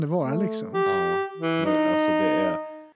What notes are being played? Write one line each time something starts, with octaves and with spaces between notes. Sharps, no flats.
A3
G4
E3
D#4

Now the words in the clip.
det vara liksom? Ja. Men alltså det är.